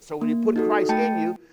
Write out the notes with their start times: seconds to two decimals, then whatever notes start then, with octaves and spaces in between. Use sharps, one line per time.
0.21 A#3
0.56 D#4 F#4 A4
0.89 A3 G5 A5